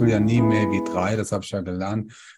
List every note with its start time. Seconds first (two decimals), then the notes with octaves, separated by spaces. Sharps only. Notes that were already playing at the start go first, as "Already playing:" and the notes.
Already playing: D2 C#3 E3
0.36 G#3 B3 E4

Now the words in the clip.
Will ja nie mehr wie drei, das habe ich ja gelernt.